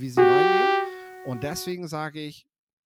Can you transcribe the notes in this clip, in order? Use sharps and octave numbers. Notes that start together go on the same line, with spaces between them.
F#4 G4